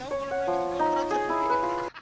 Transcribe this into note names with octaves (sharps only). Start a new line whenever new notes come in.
C#5
F#5
F3
D#4
G#4
E4
B4
F4